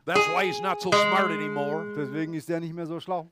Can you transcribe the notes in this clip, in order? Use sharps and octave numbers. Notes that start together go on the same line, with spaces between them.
G#4
G#3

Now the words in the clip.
That's why he's not so smart anymore. Deswegen ist er nicht mehr so schlau.